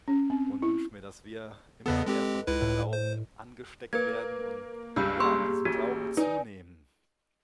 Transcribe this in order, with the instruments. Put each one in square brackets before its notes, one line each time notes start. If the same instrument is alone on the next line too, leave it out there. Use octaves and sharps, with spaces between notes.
[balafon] C#4
C4
E4
[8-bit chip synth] E2 C#3 B3 [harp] A4 B4 D#5
[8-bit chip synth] G#3 C4 G4
C#2 E4 B4
[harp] A2
[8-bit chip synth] C5
[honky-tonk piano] A#3 [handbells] B4 G#6
[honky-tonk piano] C#2 G2 [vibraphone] G4 [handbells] B5 E6 G6
[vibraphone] A#3 G4 G#4 [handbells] C6 C#6 E6
[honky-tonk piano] A1 [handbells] F#4
[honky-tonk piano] D#4 [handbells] B4 [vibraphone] D5 G#5